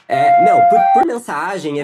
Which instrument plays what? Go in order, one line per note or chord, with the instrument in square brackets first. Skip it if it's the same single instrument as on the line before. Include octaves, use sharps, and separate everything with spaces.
[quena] F5
G5